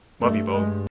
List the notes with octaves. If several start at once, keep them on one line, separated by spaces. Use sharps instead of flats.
G2 A3
G#3